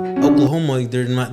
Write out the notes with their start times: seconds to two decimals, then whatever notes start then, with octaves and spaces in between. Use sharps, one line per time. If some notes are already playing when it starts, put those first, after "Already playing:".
Already playing: F#3 F#4
0.16 C#4
0.21 D3 D4